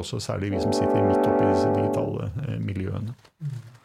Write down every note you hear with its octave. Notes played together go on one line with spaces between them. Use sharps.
A3 B3 C#4 D4 G4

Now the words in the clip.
også, særlig vi som sitter midt oppi disse digitale eh, miljøene.